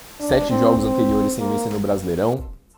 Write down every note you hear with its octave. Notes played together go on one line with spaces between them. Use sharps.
D4
C4
C4
A#3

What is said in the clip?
sete jogos anteriores sem vencer no Brasileirão.